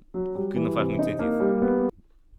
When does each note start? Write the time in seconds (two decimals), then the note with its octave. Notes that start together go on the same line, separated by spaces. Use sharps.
0.14 F#3
0.35 G3
0.56 E3
0.77 C3
0.99 D#4
1.19 A#3
1.40 G3
1.62 B3